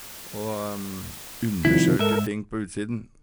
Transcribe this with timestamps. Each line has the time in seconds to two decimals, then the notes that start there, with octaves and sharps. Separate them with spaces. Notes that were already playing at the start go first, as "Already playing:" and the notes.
1.65 C2 C3 D#3 F3 E4
1.99 G#2 A4 A#4 E5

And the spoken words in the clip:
og um, undersøke ting på utsiden.